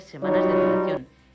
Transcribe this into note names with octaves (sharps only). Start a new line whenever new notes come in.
F#3 G3 D#4 F4 C#5